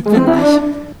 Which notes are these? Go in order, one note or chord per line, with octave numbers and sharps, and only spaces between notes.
G#3
C4
E4
D4